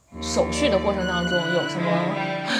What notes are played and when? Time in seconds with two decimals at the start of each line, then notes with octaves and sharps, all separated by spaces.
0.12 D#2 F3
0.52 D5
0.99 F#6
1.32 D3 E4
1.77 F3 G#3
2.13 G3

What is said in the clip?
手续的过程当中，有什么